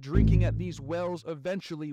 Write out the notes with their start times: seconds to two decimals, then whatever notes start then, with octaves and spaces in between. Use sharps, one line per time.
0.15 A1